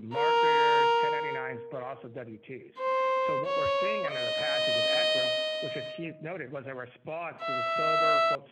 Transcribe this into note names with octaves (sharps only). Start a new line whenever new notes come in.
A#4
C5
C#5
D#5
E5